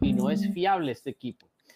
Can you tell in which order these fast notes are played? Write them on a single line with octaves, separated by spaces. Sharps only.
C4 G3 A3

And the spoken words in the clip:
y no es fiable este equipo.